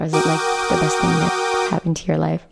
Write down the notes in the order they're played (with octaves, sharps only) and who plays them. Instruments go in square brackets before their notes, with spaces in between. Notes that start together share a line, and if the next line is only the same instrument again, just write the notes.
[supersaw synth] F#4 A#4 G5 D6 D#6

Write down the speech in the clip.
Or is it like the best thing that happened to your life?